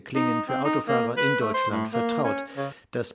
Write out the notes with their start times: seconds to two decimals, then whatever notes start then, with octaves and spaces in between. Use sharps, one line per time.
0.15 D#4
0.48 C4
0.65 D#4
0.88 A#3
1.17 B4
1.41 A3
1.54 C5
1.71 A2
1.93 A#3
2.24 C#4
2.57 C#3